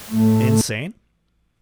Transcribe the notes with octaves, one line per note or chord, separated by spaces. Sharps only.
A2 A3